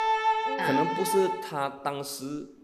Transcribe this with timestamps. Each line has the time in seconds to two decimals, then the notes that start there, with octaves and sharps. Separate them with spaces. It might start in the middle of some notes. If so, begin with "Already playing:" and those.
Already playing: A4
0.61 A4